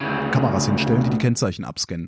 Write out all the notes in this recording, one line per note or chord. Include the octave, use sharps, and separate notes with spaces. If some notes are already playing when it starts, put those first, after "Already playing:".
D2 C#3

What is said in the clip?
Kameras hinstellen, die die Kennzeichen abscannen.